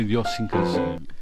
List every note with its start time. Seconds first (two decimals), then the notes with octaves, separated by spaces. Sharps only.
0.25 F5
0.53 F2 F3 B4
0.73 D3 C4 B4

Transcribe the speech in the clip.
idiosincrasia.